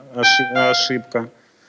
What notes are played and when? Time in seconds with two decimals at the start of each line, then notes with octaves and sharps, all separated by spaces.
0.23 G5
0.56 F5